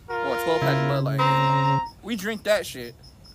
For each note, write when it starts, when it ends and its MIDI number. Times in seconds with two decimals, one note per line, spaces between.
0.10 0.96 65
0.10 0.96 70
0.61 1.78 49
0.61 0.98 64
1.19 1.77 60
1.19 1.84 82